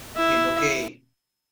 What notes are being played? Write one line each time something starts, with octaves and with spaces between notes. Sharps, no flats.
E4 E5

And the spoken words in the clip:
entiendo que,